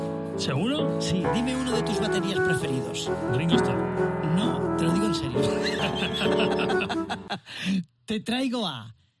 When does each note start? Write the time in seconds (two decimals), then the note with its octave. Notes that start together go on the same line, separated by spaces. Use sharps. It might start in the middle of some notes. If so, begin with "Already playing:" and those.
Already playing: G2 E3 A3 C#4
0.33 G2
0.79 E3 A3 C#4
1.24 D2 B4
1.69 C#3 E3 A4
1.93 G4
2.06 F#4
2.15 D2 E4
2.33 F#4
2.60 C#3 E3
3.06 E1 F#4
3.20 E4
3.28 F#4
3.52 E2 B2 F#3 F#4
3.74 E4
3.97 E1 F#4
4.43 E2 B2 F#3 E4
4.60 F#4
4.66 E4
4.88 D2
5.33 C#3 F#3 A3 D4
5.79 D2
6.24 C#3 F#3 A3 D4
6.69 G2 F#4
6.93 E4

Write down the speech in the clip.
¿Seguro? Sí, dime uno de tus baterías preferidos. Ringo Starr. No, te lo digo en serio. te traigo a